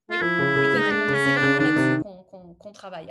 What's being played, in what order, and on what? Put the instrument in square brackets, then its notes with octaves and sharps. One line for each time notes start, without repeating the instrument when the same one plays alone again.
[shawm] F4
[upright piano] F3 [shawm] E4
[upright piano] C#3
C#3
G#3
[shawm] D#4
[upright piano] G#3 [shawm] D4
[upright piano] C#3
[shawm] C#4
[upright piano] C#3
[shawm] D4
[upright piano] C#3
[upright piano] D#3 [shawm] D4
[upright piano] C3